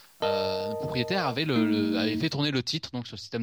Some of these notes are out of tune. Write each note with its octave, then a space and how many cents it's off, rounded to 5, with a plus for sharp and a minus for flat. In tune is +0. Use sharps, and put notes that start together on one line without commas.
A#4 +0 D#5 +0 A5 +0
A#3 -45 D#4 +15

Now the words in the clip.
euh, le propriétaire avait, le, le- avait fait tourner le titre donc sur le système